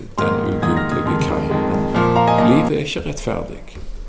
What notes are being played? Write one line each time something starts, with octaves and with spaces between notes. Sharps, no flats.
G#2 D#3 A#3 C6 F6
G#2 D#3 A#3 D#6 G#6
F6 A#6
D#6 G#6
F2 D#3 G#3 C6 F6
F2 D#3 G#3
A#2 F3 A#3 C6 F6
F5 A#5
D#5 G#5
A#2 F3 A#3 D#5